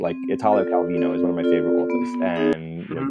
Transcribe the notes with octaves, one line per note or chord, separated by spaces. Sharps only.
C4
F4 A4 D5
C4
F4 A4 D5
B3
D#4 G#4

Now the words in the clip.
Like Italo Calvino is one of my favorite authors, and you know, mm-hmm.